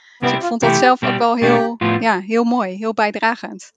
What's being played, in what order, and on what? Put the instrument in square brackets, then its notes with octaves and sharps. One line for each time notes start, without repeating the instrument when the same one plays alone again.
[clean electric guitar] C3 G3 C4 E4 [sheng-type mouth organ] B3
[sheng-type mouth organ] F4
[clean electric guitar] C3 E3 A3 E4 [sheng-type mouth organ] G4
[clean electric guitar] B2 G3 C4
[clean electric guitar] B2 A3 D4 [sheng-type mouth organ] G4
[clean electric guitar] A2 F3 B3 F4